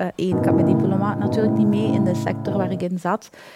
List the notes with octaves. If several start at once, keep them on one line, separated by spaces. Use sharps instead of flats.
B2 D#3
C#3 E3
B2 D#3
A2 C#3
B2 D#3
G#2
A2 C#3
A2 C#3
B2 D#3